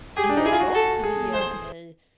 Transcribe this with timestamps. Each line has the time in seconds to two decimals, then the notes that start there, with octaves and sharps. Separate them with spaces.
0.17 G4 G#4
0.29 D4
0.37 D#4
0.45 E4 G#4
0.52 F4
0.60 F#4
0.75 A4
1.04 G#4
1.33 C5